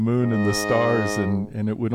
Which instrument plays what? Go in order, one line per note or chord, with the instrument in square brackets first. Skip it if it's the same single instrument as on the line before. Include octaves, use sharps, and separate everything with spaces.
[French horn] G#2 [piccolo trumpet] D#5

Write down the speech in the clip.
moon and the stars, and, and it would